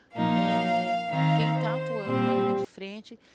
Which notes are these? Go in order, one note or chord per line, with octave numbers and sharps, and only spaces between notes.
A#2 F3 A#3 D#4 F5
D#3 C4 D#4 F5
C5
A#2 G3 C4